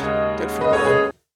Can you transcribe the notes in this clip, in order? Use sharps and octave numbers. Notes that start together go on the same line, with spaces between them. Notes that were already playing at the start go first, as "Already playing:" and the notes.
Already playing: D#2 C#3 G#3 C#5 D#5 F#5
B4 D#5
A4 C#5
G#4 B4